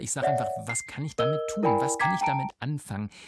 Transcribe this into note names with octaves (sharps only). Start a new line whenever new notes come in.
C#5 D5 E5 F#5
C7
A#4 D#5 E6 G7
E4 A#4 D5 G5 G#5 B5
G5 A#5 D6 G#6 B6
G5 A5 A#5 D7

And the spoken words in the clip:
Ich sage einfach, was kann ich damit tun? Was kann ich damit anfangen?